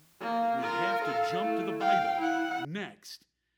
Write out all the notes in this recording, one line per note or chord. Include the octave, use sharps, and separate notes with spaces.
A#3
F4 A#4
A4 F5
A3 E4
F5 G5
E4 F#5